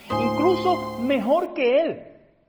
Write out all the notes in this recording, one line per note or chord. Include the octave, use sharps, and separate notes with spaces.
D2 A2 C5 G#5 C6 D#6